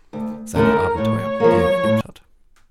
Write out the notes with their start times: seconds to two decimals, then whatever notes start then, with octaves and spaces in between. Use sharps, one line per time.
0.13 D2
0.56 D3 A3 C#4 E4 A#4
0.98 A2 C#5
1.40 F3 A#3
1.83 A2